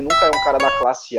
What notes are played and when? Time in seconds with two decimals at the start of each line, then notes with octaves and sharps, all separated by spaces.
0.10 E5
0.33 B5
0.60 C#5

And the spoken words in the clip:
nunca é um cara da classe